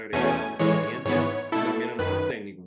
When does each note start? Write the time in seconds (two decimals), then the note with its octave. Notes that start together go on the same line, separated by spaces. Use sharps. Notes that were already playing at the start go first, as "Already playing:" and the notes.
0.13 E2 B2 A3 C#4 G#5
0.59 A2 E3 G#3 C#5
1.05 G#2 E3 B3 C#5
1.52 B2 A3 E4 A4
1.99 F#2 D#3 B4